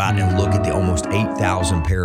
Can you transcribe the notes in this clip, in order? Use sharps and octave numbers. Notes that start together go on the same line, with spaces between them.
A3 F#5
D#4 F#4
A3 E5
D#4 F#4
G#3
C#4 E4
G#3
C#4 E4
A3 A5